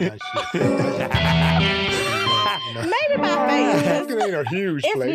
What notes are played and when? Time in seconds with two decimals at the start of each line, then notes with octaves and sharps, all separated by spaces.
0.21 F#5 D6
0.61 F3 G3 A3 C#4 B4 D7
1.15 E2 E5
1.59 G3
1.88 G4
2.26 C6
3.10 A#3 D4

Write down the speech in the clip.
yeah. done shit. I just maybe know, you know. Maybe by face. It's, Lufkin ain't a huge it's place.